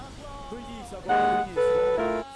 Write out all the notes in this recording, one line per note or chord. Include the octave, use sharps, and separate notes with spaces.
D#2 G#3 F#5
A4 B4
A3 E4 F4 A#4